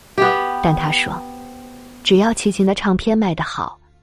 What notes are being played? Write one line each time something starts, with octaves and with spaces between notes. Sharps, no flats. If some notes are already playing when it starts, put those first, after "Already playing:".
B3 G4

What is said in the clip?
但他说：“只要齐秦的唱片卖得好，